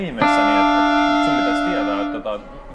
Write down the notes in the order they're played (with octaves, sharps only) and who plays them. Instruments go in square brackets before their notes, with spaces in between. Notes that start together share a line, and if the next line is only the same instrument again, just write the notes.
[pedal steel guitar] D4 [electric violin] E5 F5